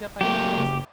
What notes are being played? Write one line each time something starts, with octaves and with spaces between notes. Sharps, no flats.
F#3 A3 A#3 G4
F#1